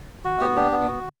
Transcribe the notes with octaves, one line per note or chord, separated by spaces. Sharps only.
F#4
B3 G4
D4 G4
B3
F#4